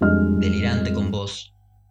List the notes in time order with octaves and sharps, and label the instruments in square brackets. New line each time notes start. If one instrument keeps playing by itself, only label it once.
[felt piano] F2 G3 G#3 D4 D#5 F6